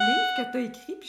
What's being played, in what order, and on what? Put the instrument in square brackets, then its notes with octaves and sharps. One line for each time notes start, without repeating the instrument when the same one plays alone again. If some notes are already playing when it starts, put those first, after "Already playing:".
Already playing: [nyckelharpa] F#5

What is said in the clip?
livre que tu as écrit, puis